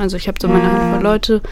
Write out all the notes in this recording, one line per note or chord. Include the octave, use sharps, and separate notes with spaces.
F3 A#3